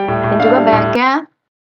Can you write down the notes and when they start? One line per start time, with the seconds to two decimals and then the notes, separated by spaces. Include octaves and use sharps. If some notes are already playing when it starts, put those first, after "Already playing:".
Already playing: G3 G5
0.08 A2
0.24 A2
0.40 D4 F5
0.57 G3
0.72 A2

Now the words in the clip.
Dan juga banyaknya